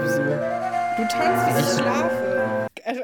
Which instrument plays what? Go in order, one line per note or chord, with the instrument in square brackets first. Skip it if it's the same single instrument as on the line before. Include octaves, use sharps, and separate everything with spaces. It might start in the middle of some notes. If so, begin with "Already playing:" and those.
Already playing: [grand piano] A#2 E3 [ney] C5
[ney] D5
E5
F5
F#5
F5
[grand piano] A#2
B2
A#2
B2
A#2
[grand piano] A#2 [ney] C#5
[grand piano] B2 [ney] C#5
[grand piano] A#2 [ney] C5
[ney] C#5
B4
[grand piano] B2 [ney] C5
[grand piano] A2